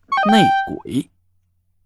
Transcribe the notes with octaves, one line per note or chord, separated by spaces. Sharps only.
C#6
G5
D#5
G5